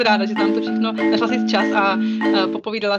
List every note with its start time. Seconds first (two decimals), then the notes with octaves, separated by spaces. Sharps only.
0.05 A3
0.36 C#4 E4 A4 D5
0.67 A3
0.98 C#4 E4 A4 D5
1.29 A3
1.60 C#4 E4 A4 D5
1.91 A3
2.21 C#4 E4 A4 D5